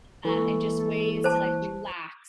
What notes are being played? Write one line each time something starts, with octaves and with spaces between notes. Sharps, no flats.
E3 G#3 A#3 E4 A4 C#6
C5 A5